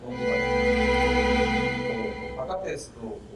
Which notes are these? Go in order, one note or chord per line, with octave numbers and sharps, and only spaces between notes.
C2 A3 B3 B4 G5 C7